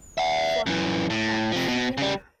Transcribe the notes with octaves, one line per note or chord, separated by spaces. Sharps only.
E5 F#5
F#2 E3
A2
C3 F3
B2
C#3 G3